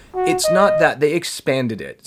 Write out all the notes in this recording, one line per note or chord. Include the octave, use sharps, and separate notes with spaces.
F#4
D#5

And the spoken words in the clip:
it's not that they expanded it.